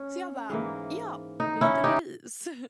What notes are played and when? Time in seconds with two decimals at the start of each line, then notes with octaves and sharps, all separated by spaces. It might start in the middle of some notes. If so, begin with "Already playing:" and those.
Already playing: C#4
0.50 G#2 E3 A#3
1.40 D#4
1.61 C#4 E4
1.84 D#4 G4